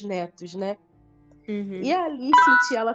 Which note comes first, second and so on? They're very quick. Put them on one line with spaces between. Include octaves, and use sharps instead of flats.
B5 G6 E6 F#6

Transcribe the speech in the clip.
netos, né? Uhum. E ali senti ela